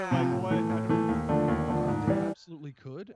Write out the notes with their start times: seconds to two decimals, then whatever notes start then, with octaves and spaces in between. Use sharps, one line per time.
0.11 C3 F3
0.31 A2
0.51 E3 A3
0.69 A2
0.89 E3 A3
1.09 D#2
1.29 D3 F3 A3 D4
1.48 D#2
1.68 D3 F3 A3 D4
1.88 G#2
2.07 E3 G3